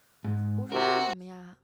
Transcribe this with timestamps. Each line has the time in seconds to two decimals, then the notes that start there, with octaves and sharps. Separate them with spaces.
0.24 G#2
0.72 C3 F#4 A#4